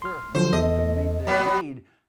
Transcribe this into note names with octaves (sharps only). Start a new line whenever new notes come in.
C6 F6
D3 F3 F#3 C5
E2 A4 D#5
F#3 B3